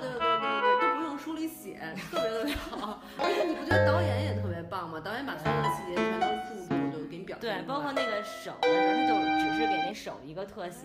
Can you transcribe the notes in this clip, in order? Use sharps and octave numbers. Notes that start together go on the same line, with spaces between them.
E4
C#4
B4
A4
E5
C#4 D#4 F4
G2 A4 C5 D#5 G#6
D2
B5
A3
F#5
C#3
E5
D#4 B4 G5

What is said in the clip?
对对对对对对，都不用书里写， 特别特别好。而且你不觉得导演也特别棒吗？导演把所有的细节全都注重，就给你表现对，包括那。个手的时候，他就只是给那手一个特写。